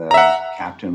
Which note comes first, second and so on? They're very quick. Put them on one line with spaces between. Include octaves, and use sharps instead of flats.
A#5 E5 F#5